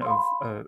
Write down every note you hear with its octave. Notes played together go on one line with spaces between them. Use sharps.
F5 B5 C6